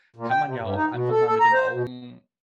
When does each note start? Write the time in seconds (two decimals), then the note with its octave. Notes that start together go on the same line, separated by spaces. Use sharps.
0.16 A#2
0.31 G5
0.46 C3
0.59 G2
0.75 D#4
0.91 B2
1.10 A4
1.25 A4
1.40 A#5
1.53 C5
1.72 B2